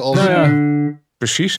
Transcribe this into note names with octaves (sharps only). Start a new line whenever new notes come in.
C#3
F#3
E3
D4
D3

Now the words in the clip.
als Nou ja, precies.